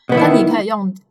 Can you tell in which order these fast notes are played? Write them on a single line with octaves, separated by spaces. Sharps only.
B2 B3 E3 E4 D#3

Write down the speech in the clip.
但你可以用，